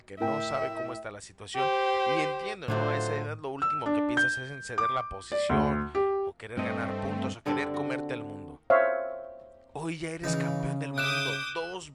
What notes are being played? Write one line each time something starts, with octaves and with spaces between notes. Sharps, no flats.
A2 A#4 E5 G5
G4 C5
A2 D3 F#3 A3 F4 C5
E6
D4
G6
D6
D5
D2
G4
G2 A3 C4 D#5
G2 D3 C4 D4
F#4
C5 C#5 E5 F5
C#3 E3 D#4
E5 D6 D#6 F#6 G6 E7